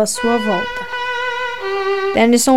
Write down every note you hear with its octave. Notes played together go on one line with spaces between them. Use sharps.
B4
B4
G4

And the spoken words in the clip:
à sua volta. Tennyson